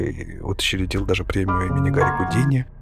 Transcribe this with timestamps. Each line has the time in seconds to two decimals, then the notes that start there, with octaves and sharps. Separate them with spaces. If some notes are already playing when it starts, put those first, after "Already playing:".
1.48 B5 D6 F6
1.69 C#3
2.01 F#5 A#5 C6 C#6 F6 G#6
2.28 E3